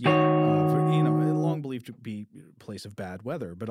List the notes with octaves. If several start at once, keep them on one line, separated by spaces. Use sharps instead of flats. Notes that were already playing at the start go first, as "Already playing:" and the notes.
D#3 D#4 F#4 C#5